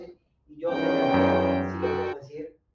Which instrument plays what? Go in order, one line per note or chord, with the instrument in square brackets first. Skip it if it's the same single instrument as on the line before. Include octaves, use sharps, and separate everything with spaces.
[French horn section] E2 G2 C#4 [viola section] D#3 G5
[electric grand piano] F#2
[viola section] F#4 A4 G5